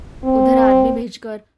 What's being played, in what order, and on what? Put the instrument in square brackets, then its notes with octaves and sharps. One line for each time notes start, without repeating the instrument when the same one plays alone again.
[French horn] C4